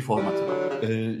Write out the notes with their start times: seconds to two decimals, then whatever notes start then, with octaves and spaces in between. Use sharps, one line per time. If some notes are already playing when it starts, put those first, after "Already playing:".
0.16 E3 G3
0.46 D3 F#3
0.70 C#3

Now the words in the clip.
formatı var? Ee,